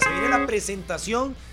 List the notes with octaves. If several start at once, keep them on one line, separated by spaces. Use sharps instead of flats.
C#4 G#4 C5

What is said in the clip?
Se viene la presentación